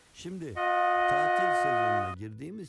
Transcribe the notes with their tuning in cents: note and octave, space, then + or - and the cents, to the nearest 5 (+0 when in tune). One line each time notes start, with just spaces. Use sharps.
F4 +35 D#5 +0 F#5 +0